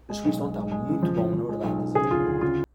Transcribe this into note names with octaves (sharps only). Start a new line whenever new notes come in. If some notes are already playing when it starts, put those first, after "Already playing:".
G#3
B1
B1
G#3
G#3
C#3
F3
F3
F3
G#3
B1
B1
C#3 G#4
D2 F4
D2
C#3 F4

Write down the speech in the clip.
Eu escrevi isto ontem, está muito bom, na verdade, estás a ver?